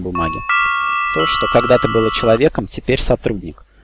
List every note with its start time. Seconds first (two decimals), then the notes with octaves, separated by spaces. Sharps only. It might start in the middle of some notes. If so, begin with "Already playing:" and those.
0.15 C#6
0.49 D6 F6 B6 E7
1.19 E6 F#7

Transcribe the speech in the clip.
бумаги. То, что когда-то было человеком, теперь сотрудник,